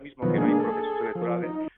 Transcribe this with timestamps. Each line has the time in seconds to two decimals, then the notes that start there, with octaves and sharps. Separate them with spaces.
0.22 B2 D#3 F3 F#3 B3
0.38 G#3 A#3 D4 G#4
0.59 G#4 A4
1.15 F3
1.43 D#4